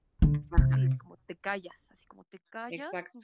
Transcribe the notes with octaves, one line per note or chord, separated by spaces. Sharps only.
D3
C3